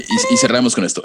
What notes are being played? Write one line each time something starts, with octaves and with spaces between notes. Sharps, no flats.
A#5
B4
C5